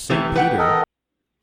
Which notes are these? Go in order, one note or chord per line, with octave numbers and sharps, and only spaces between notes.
C3 E3 A3
B4 F#5 G5
A4 A#4 D#5